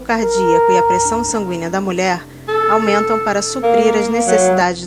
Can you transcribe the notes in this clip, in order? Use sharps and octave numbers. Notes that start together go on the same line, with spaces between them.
A#4
A4
A4
A#3
F#3